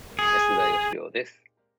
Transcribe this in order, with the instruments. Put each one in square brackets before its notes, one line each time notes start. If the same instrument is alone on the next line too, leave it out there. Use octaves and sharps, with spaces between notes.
[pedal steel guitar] G#4